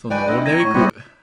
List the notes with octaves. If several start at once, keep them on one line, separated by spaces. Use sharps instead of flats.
B4 C#5 D5 G5 G#5
C4 D4 E4 D#5 F#5
C4 A#5 G#6 A#6 D#7
A2 C#6
C3 G3 B3 C4 C5 F#5 B5 D6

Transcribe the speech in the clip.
そんなゴールデンウィーク。